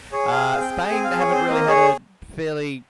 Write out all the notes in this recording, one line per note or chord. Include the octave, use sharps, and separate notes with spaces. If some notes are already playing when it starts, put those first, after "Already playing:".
G#4 C#5
G#4 F5
C4
G5
G#4
C4 G#5
G#4 F5
C#5
C4 C5
A#3 D#5
G#4 C#5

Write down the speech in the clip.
uh, Spain haven't really had a fairly.